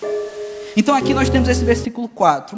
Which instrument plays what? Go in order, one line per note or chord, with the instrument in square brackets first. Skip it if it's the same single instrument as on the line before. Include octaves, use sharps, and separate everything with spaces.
[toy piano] G#4 D#5 E5
[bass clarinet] E2 [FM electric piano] C3 G#3 G#4 [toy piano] F#4 C5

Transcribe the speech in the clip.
Então aqui nós temos esse versículo 4.